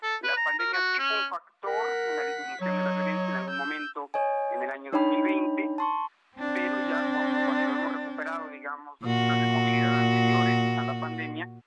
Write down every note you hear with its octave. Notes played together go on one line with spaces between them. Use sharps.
A4
B4
A#5
A#4
F#4
C#4
A#4 F#5 B6
F#3 C#5 D#5
E6 G6
C#5 D#5 G#5
D4 D#4 C#5 D#5 G5 B5
A5 C6 C#6
C4 D4
A#2 F#4